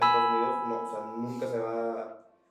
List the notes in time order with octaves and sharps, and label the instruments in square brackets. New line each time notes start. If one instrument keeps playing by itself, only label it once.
[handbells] G#5 B5 E6